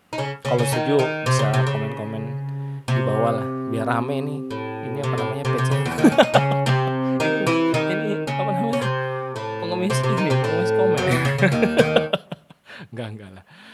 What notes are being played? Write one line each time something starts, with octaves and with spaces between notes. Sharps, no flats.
D#4
C#3 C#4
C#3 C#4
C#3 C#4
D#3 D#4
D#3 D#4
C3 C4
C#3
C3
C#3
C3
A2
C3
A2
C3
C3
C#3
E2 E3
D#2 D#3
C#4
D#4
C#3 C#4
C3 C4
D#3 D#4
E3 E4
D#3 D#4
C#3 C#4
C#4
C3 C4
A2 A3
C3 C4
C3 C4
D#3 D#4
C3 C4
A2 A3
F#2 F#3
E2 E3
C#3
C#3
D#2 D#3
D#2 D#3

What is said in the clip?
Kalau setuju bisa komen-komen di bawah lah biar rame ini ini apa namanya page-nya? Ini ini apa namanya pengemis ini pengemis komen ya enggak enggak lah